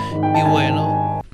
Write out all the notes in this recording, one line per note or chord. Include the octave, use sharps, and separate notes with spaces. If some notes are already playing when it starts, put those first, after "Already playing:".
Already playing: G#1 B5
G#2 D#3
G5
A5
G#1 G#5